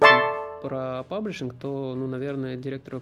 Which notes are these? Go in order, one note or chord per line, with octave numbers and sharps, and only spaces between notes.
A4 D5 E5 A5 C6 C#6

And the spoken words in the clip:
там про паблишинг, то, ну, наверное, директору